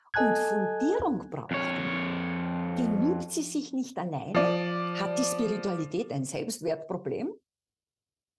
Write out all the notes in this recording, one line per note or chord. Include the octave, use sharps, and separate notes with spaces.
A4 D#5 G#5 A5 F#6 G#6
F2 C#5
F3 D5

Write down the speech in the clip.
und Fundierung braucht. Ja? Genügt sie sich nicht alleine? Hat die Spiritualität ein Selbstwertproblem?